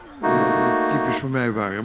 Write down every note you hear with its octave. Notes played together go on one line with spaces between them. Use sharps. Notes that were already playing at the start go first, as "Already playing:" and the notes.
A3 A#3 D#4 F#4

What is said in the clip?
eh, typisch voor mij waren.